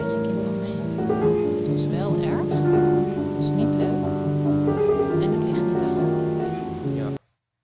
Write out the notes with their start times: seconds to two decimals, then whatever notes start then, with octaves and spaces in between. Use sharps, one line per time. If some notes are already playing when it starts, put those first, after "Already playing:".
Already playing: A2 E3 G3 A#4 C#5
0.14 A2
0.36 G3
0.57 A2
0.79 E3
0.98 A2 F#4
1.09 G4
1.21 F3 G#4
1.43 G2
1.66 D3
1.87 G#3
2.08 F3
2.29 G2
2.51 D3 F#4
2.64 F4
2.73 G#3 F#4
2.94 G3
3.17 G2
3.37 D3
3.58 G2
3.81 G3 F#4
4.03 G2
4.24 D3
4.45 G2
4.67 F#3 G4
4.77 G#4
4.89 F#2 G4
4.99 G4
5.09 D#3 F4
5.31 A3
5.53 F#3 F4
5.75 F#2 F#4
5.96 D#3 F4
6.18 A3
6.40 E3 F#4
6.61 F2
6.83 C#3